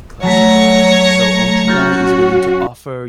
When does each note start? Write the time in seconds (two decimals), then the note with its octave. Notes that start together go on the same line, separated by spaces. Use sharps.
0.23 F#3 A3 C#5 A5 A#5 B6
1.68 C#4 F#4 F6 G6 A6